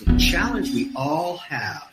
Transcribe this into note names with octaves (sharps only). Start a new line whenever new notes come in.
B3 C#4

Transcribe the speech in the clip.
The challenge we all have